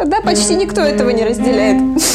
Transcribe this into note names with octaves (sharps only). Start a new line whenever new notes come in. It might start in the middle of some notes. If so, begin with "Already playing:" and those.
G#3
G#3
C4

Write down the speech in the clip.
Да, почти никто этого не разделяет.